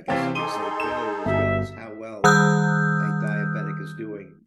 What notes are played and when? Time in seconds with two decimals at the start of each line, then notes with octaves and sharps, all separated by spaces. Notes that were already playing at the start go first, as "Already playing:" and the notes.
0.08 C3 E3 C4 C#5 F5 G5 A6 B6
0.35 D#4 G#4 A4 C6 D6 D#7 G7
0.80 G6 E7
1.25 G1 F#4 E5
2.24 D#3 G3 D#6 E6 F#6 G6